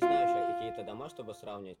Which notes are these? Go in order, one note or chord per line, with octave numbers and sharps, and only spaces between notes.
F4